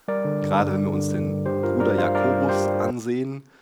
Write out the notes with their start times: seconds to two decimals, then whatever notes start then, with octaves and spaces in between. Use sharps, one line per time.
0.08 G3 A#4 D5
0.25 D3
0.42 G2
0.59 G2
0.77 G3
0.94 D3
1.11 G2
1.29 G2
1.46 G2 G4 C5
1.63 G3 F4 A#4
1.80 G2 A#4 D5
1.97 G3 C5 F5
2.15 G2 A#4 D5
2.32 G3
2.49 G2 G4 C5
2.67 G3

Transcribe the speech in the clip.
Gerade wenn wir uns den Bruder Jakobus ansehen,